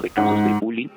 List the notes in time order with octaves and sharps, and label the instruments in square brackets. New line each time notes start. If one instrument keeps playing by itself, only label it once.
[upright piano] G#2 F#5